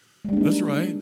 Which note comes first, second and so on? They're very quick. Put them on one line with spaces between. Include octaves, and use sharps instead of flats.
G#3 G3 D4 A#3 D#4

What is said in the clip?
That's right.